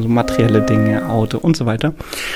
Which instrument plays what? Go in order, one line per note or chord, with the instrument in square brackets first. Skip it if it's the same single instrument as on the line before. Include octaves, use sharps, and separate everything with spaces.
[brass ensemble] C4 D#5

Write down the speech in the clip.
so materielle Dinge, Auto und so weiter.